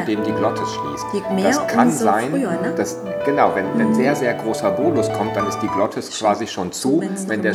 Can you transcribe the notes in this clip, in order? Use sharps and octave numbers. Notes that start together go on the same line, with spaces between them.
A2 A3 D4 B4
B4
D6
B5
B5
D6
B5
A5
E5
B2 F#3 D4 F#5
E5
B2 B3 E4
D5
B4
B4
E5
D3 F#3 B3 E4 A5
B5
A5
F#5
E5
D5
D5
A2 A3 D4
E5
F#5
A5
D6
B5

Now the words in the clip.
zu dem die Glottis schließt. Je mehr, das kann umso sein, früher, ne? dass, genau, wenn, mhm. wenn sehr, sehr großer Bolus kommt, dann ist die Glottis quasi schon zu, wenn der